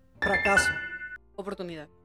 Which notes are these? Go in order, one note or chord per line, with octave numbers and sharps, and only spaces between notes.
A6
C7
E7
F#6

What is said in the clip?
Fracaso. oportunidad,